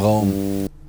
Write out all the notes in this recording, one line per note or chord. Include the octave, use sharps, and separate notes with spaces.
G2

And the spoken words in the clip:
Raum.